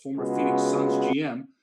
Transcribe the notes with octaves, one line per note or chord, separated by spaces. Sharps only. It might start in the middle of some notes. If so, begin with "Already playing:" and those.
C#2 C#3 G#3 B3 F#4